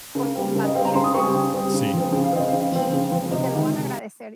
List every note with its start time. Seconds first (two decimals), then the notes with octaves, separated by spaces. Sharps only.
0.15 C#3 A#4
0.35 G3 C4
0.55 C#3 A#4
0.64 D#5
0.74 G3 C4 F5
0.85 A#5
0.94 C#3 C6
1.04 D#6
1.14 G3 C4 C#6
1.24 G#5
1.34 C#3 G5
1.54 G3 C4
1.74 C#3
1.94 F3 C4
2.12 C#3 G5
2.24 F5
2.33 F3 C4 D#5
2.48 C#3 F5
2.72 F3 C4
2.93 C#3
3.12 F3 C4
3.31 C3 D#5
3.51 D#3 G#3
3.71 C3